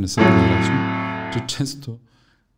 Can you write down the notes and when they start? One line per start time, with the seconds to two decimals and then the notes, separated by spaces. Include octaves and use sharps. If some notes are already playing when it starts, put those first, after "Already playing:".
0.18 F2 A2 F#3